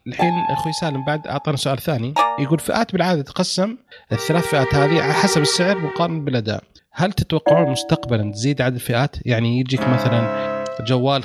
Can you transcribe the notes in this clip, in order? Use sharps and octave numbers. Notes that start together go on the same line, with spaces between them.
G#5 A5
A#3 D5 G#5 A#5
G4 A#4
D4 E4 D5 F#5
G#2 C#3 C5 E5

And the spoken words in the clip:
الحين أخوي سالم بعد أعطانا سؤال ثاني يقول فئات بالعادة تقسم الثلاث فئات هذه على حسب السعر مقارنة بالأداء. هل تتوقعون مستقبلا تزيد عدد الفئات؟ يعني يجيك مثلا جوال